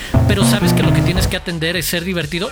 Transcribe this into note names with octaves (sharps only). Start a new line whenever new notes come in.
E2 A2 C3
C3 A#3
B2 F3
D#1 C3 D#3
F#1 B1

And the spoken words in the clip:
pero sabes que lo que tienes que atender es ser divertido.